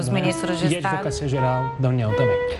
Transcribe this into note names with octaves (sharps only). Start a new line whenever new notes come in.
E4
G#4
A#4
B4